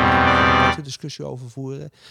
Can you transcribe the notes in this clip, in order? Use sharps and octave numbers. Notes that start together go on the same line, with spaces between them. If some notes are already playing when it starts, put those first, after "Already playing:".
Already playing: E2 B2 G3 C4
D5